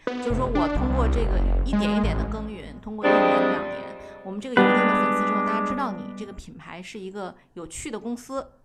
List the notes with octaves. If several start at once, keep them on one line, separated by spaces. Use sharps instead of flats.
B3
F1
D4
C2
C2
F#1
G#3
A1
F2 G3 G#3 C4 D4 D#5
G3 G#3 B3 D4 B4